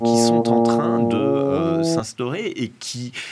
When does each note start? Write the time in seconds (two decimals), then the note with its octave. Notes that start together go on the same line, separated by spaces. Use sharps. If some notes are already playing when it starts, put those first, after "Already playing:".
Already playing: A#2
0.43 A#2
0.81 A#2
1.19 C#3
1.57 E3